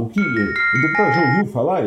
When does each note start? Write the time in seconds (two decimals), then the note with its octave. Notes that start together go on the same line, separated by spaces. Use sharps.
0.18 F6 C#7
0.37 A#6
0.56 F6 C7
0.76 C#7
0.95 G#5 A#6
1.14 A#6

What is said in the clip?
O que, deputado, já ouviu falar?